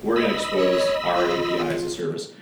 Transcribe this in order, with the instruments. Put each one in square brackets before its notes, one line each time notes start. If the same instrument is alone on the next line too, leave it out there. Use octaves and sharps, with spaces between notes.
[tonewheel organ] D#5 B5 E6
[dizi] C#5
F4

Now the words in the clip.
We're going to expose our API as a service.